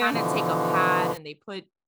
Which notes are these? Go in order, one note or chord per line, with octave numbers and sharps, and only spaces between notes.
B2 D3 E3 F3